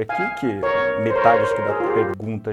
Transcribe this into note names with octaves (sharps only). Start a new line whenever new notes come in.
F5 G#5
A#4 C#5
C5
A#4 C#5
C5
A#4
G#4
F4
G4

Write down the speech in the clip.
aqui, que metade acho que da pergunta